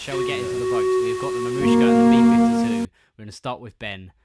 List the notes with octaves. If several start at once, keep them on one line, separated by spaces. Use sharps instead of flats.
F#4
A#3